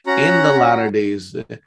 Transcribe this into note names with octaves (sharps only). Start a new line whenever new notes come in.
C#4 F#4 F#5 A#5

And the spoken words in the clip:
in the latter days